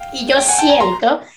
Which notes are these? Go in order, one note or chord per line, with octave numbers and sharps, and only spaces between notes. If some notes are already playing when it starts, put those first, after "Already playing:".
Already playing: F5 G5
G5
F#5 G#5
G5 A5
G#5 A#5
A#5 C6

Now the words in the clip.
Y yo siento